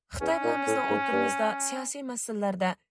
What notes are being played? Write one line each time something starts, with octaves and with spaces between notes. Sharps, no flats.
E2 C#4
A#2
A2
G#2
G2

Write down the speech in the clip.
Xitoy bilan bizning o'tirimizda siyosiy masalalarda